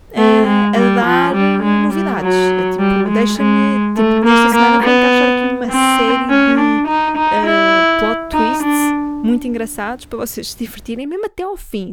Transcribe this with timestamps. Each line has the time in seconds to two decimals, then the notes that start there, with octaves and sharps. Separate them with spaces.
0.18 A3
0.46 G#3
0.76 G3
1.05 F3
1.34 G3
1.63 G#3
1.92 G3
2.21 F#3
2.79 G3
3.09 G#3
3.38 G#3
3.96 A3
4.25 A#3
4.54 A#3
4.83 B3
5.71 C4
6.30 C#4
6.58 D4
6.87 D#4
7.17 D#4
7.46 E4
8.33 D#4
8.63 D4